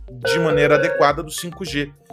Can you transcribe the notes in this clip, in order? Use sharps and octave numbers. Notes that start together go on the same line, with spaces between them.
A#4 C5
A#4 B4
C5 C#5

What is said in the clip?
de maneira adequada do 5G.